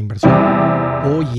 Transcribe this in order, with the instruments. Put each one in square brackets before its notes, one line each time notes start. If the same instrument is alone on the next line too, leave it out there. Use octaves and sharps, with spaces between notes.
[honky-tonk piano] E2 C3 G3 C4 E4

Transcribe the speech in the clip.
inversión. Hoy